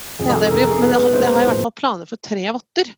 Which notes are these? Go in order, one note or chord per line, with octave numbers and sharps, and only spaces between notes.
F2 C3 D#3 G#4
A4
F2 C3 D#3 A#4
G#4
B2 G#3 B3 B4
B2 G#3 B3 C5
A2 F3 A#3